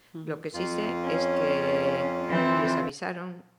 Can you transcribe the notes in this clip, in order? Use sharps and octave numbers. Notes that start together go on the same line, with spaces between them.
F2 F4
C#4
E3 C4